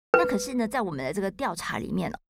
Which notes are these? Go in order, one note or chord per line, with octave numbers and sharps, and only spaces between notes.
B4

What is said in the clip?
那可是呢，在我们的这个调查里面，